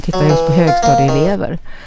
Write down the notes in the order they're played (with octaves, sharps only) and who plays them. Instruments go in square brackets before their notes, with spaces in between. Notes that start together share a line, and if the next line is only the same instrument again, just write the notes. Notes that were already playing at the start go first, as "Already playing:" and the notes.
[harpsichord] F#3
E3
F4
A#3
D#3